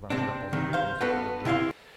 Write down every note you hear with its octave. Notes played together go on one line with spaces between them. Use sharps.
C3 C4 D4
C3 D#3
C5 F5
B3 D4 F#4 A4 B4
C3 E4 G4 F5 C6